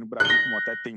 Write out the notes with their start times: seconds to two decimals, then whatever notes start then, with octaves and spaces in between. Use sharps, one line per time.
0.20 F#6
0.25 G7
0.30 A#6